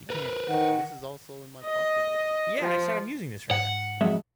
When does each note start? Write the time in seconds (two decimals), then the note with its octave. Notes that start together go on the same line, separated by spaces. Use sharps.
0.10 A#4 B4
0.49 D#3 F#5
1.64 D#5
2.61 F3
3.51 G#2 F#5
4.01 F2 F#3 G#3 E5